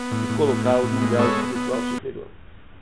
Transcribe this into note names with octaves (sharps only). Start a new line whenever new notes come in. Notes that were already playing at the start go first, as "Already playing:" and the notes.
Already playing: B3
A2
A2
B3
B3
A2
G#3
B3 A4 C#5
B3
B3
B3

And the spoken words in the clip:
e colocá-lo num grau espiritual superior.